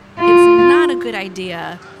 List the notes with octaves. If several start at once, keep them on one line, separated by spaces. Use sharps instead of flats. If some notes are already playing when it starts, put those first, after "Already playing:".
F4